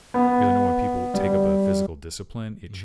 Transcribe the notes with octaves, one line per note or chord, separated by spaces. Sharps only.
B3
G3